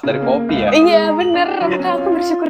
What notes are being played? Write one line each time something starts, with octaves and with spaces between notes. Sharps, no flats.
C#3
A#3
C#2
D#6
G#3
A#5
F#7
D4
F#3
C#4
F4
F4